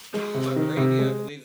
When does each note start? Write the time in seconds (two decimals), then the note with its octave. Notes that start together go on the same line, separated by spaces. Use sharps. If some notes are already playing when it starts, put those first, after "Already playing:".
0.14 G#3
0.34 C3
0.56 D#3
0.77 C3
0.99 G#3